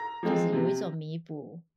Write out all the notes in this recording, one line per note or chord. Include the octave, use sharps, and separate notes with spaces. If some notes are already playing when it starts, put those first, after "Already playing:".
Already playing: A#5 A#6
F3 G#3 C4
C3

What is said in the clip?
就是有一种弥补。